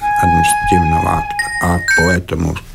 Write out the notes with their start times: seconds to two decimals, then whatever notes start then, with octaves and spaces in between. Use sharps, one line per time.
0.02 G#5
1.39 A#6
1.88 G6 C#7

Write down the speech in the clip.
административного акта, а по этому